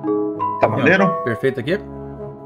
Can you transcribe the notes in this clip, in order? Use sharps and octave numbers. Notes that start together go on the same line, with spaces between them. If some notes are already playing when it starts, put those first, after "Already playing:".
D#4 G#4
B5 C6
B4 E5 C#6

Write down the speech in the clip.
Tá maneiro? perfeito aqui?